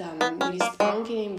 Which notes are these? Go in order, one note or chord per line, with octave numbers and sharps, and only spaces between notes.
B3
C#4
A#3
G#3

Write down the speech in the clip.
ähm, mir ist angenehm